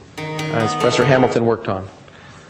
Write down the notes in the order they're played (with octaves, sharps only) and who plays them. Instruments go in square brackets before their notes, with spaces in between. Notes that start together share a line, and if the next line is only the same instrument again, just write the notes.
[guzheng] D#3
D#3
B3
A3
G#2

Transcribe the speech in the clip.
as Professor Hamilton worked on.